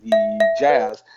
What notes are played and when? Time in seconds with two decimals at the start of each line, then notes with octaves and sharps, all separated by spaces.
0.12 E5
0.40 E5
0.69 B4